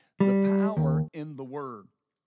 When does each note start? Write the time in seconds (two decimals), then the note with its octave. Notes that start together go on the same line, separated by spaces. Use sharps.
0.20 G3
0.77 D#2